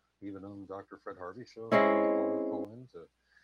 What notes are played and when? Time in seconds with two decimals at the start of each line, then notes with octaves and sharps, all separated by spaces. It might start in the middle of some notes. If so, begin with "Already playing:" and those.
1.72 G#3 C4 C#4 E4